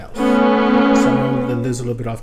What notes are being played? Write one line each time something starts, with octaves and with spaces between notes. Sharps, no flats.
A3 B3 C#4